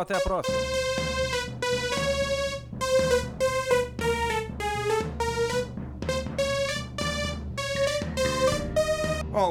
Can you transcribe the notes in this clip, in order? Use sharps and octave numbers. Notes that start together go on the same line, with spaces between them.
C#5
C5
C5
B4
B4
C#5
C5
B4
C5
B4
A#4
A4
G#4
A4
A#4
B4
C5
C#5
D5
D5
C#5
D5
C5
D5
D#5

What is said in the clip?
Até a próxima. Ó,